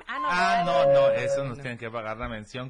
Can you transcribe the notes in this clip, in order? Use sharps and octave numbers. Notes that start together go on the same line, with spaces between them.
C6
F5
C#5